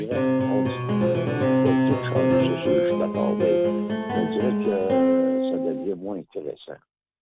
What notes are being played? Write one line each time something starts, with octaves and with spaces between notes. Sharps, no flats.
D3
C3
C3
B2
G#3
F3
E3
D3
C3
C3
B2
C3
F3
E3
F3
G#3
G#3
F3
G#3
A3
B3
A3
G#3
B3
C4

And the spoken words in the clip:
On dirait, on dit, ouais, tout change, c'est sûr, je suis d'accord, mais on dirait que ça devient moins intéressant.